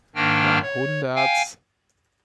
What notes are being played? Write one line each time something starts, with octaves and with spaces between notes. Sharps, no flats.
G#2 D#3 A#3 D4 G5 F6
C#5
F5 G5 G#5